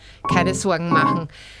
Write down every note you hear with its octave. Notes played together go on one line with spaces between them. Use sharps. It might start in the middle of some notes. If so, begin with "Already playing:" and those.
C#6
F2 C3 G3 C6
C3 D#3 G#3 C#4 C#6
C#6
C6